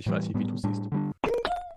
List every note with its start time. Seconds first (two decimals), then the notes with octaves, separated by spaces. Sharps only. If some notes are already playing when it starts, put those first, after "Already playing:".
0.06 A2 E3 G3
0.34 A2 G3 B3
0.64 A2 G3 D4
0.92 D3 G3 D4